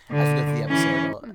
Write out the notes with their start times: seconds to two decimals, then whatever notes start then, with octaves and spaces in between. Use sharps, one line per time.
0.12 D3
0.68 E3 C#4